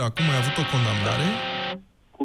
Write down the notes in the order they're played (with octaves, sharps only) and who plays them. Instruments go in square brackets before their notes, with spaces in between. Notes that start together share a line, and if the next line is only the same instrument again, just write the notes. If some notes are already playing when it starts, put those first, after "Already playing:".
[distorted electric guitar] F#3 C4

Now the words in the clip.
acum, ai avut o condamnare... Da. Cu